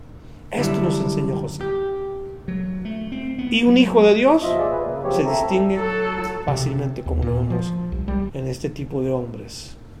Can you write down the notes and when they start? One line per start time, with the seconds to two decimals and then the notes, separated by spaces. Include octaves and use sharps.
0.57 F#2 D3 G3 E4
1.61 G4
2.48 F#3
2.85 A3
3.12 C4
3.38 B3
3.67 F#3
4.42 D#2 B2 F3 F4 D#5 E5
4.59 G#4 D5 E5
4.71 D#2 A#2 B4
4.84 C#3 A#3
5.04 C#3 F3 F#3 C4 G4 C#5
5.26 C4 A4 E5 A#5
5.76 F#3 A4
6.48 C3
7.06 D#2
7.22 A#2
7.50 F3
7.92 C2
8.08 G3